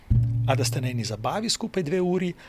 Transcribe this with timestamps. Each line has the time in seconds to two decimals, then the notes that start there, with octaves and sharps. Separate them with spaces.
0.10 A#2 C#3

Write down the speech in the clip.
A da ste na eni zabavi skupaj dve uri,